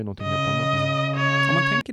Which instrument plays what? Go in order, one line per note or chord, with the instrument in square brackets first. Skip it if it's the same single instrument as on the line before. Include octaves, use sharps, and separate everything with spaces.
[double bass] C#3 [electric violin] D#5
[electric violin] C#5